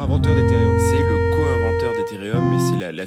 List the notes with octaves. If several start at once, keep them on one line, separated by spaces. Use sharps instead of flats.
F1 C#2 F#2 C3
A2 A#4
C3 F3 C4 F4